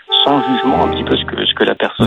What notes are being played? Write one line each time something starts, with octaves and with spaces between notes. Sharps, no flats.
G4 A4
E2 C3 D#3 G3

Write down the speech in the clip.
sans jugement un petit peu ce que ce que la personne.